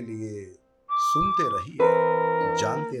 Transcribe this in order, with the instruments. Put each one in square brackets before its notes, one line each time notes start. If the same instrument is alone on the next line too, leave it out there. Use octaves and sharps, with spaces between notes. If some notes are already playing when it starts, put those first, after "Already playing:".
[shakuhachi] D6
[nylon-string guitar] E3 C4 B4 [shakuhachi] A#4